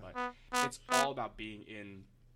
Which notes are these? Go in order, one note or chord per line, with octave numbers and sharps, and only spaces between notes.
B3
B3
B3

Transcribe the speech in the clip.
but it's all about being in